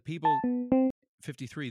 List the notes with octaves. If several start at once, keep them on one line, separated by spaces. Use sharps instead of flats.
A5
B3
C4